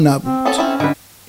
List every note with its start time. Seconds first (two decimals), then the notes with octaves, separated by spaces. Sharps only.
0.24 C4
0.45 B3 C#4 A4
0.58 C4 C#4 E4
0.80 D3 G#3 B4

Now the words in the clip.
نبود.